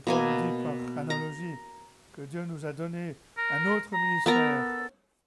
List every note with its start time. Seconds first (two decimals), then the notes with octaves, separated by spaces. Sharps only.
0.07 B2 A#3 G#5
1.10 A#5
3.37 A#4
3.93 A#5
4.26 B3 A4 A#4 A#5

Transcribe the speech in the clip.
Paul nous dit par analogie que Dieu nous a donné un autre ministère,